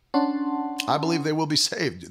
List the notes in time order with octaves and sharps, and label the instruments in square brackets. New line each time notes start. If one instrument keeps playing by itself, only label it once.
[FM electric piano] C#4 D4 F#5 A5 C6